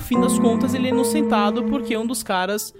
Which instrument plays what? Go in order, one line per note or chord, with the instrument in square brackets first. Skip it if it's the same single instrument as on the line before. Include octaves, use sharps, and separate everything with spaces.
[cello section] G#2 A3 [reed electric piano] F#3 B3 C6
[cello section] A3 [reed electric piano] A#4